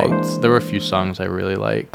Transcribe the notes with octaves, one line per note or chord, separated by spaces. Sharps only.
E3 G#3 A#3 D4 C5